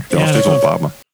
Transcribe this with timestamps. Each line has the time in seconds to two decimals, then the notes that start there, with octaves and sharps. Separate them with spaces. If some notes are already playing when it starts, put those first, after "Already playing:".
0.10 C5
0.18 D#5
0.26 C5
0.33 C#5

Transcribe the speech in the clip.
Ja, Ja, nog steeds paar, maar...